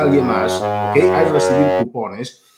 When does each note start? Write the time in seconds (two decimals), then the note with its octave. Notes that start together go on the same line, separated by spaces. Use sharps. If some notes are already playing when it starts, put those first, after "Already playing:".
Already playing: F#2
0.60 G#2
0.96 F#2
1.30 F#2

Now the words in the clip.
alguien más, ¿ok? Hay recibir cupones